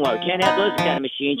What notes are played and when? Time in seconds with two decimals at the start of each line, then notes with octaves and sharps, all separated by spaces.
0.05 F3
0.42 B3 D#4
0.78 F3